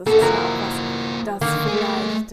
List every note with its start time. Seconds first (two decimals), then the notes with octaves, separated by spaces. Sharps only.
0.07 A#3 F#4 A4
0.21 E3 F3 A#4
1.41 D3 D#3 A#3
1.67 A3 G#4